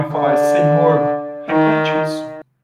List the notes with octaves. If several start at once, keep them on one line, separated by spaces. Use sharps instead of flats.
D3
D#3